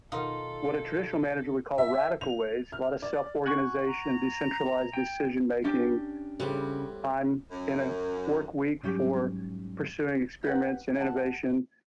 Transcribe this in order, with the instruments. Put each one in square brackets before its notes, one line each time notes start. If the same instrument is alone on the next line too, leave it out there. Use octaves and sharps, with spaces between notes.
[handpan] B2 D#3 [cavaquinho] D#4 F4 [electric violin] A4 [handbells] A#4 F#5 D#6
[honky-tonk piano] E5
F7
F6
D5
[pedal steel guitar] F#5 G#5 C#6
[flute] A#5
[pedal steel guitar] G5
[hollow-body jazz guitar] C#4 D4 G4
[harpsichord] A2 C4 F#5 [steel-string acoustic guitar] C#3 [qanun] G3 B3
[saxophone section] F#2
[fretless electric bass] G#2 F#3 G3 [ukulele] C#4 G4
[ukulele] G4 B4 F#5
F#5 A5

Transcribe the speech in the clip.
what a traditional manager would call a radical ways, a lot of self-organization, decentralized decision making, time in a work week for pursuing experiments and innovation.